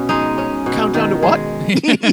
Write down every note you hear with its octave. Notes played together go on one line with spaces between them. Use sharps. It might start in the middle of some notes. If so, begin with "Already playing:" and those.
Already playing: B2 B3 C#4
G#3 D#4
C#4
B2
D#3
G#3